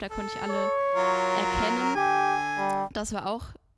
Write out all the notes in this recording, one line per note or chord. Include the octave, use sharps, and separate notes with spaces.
A4
C#5
F#3 F4 A#4
D3 G4 G#5
G3